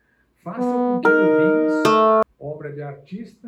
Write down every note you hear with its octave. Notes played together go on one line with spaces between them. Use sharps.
B3
D#4 A#4
A3